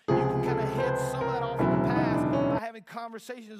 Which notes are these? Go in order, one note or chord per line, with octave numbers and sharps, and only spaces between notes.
C#2 C3 F3 G#4
A4
C5
B4
A#4
E1 D2 C#3 F#3 E4
D#4
D4
C#4